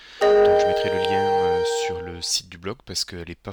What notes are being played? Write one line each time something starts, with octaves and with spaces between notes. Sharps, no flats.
G#4 A#4 D#5 G5